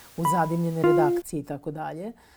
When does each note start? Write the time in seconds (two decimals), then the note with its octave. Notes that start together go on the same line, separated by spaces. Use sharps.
0.25 B5
0.84 F4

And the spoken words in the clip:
u zadimljene redakcije i tako dalje.